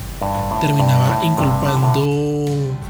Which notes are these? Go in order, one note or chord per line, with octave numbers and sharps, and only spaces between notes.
G2
A2
G2
A2
G2 C3
D3
E3
A2 D3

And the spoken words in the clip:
terminaba inculpando